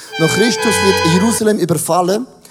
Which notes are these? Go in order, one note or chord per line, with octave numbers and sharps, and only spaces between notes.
A4 G5 G6
F#2 B4 G#5